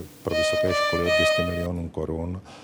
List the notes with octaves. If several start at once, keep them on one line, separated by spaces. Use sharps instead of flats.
D#5
D5
D#5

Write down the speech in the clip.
pro vysoké školy o 200 milionů korun